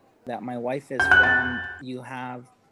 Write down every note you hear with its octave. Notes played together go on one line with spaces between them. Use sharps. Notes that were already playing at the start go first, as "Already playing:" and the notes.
G6
F#6
A6